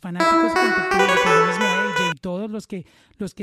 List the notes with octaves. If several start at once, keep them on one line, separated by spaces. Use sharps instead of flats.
E4
F#4
G4
B4
C#5
B4
A4
B4
B4